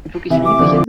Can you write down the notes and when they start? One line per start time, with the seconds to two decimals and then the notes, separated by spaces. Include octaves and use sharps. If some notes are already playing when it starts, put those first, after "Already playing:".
0.30 C3 E3 E5
0.45 D6
0.59 D3 F3